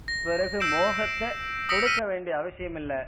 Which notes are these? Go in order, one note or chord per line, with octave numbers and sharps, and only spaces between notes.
A#6
E6 G6 C7 D7 E7
D#6 E6 A#6 B6 C#7 D7
E6 F6 B6 D#7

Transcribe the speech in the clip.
பிறகு மோகத்தை கொடுக்க வேண்டிய அவசியம் இல்ல.